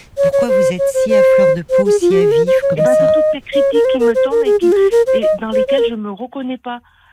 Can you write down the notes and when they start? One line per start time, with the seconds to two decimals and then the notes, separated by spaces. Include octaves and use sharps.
0.18 C#5
0.33 C#5
0.48 C5
0.79 C#5
0.94 C5
1.09 C5
1.70 C5
1.86 G#4
2.01 F4
2.11 G4
2.21 G#4
2.32 A#4
2.47 C5
2.62 C#5
2.78 D#5
3.53 C#5
3.73 A#4
3.85 C5
4.00 A#4
4.15 C5
4.31 A#4
4.45 G#4
4.61 F4
4.72 G#4
4.77 G4
4.91 A#4
5.07 C5
5.22 D#5
5.53 C5
5.68 C#5
5.79 A#4